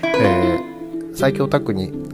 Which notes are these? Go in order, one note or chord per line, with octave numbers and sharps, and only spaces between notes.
E4
B4
F4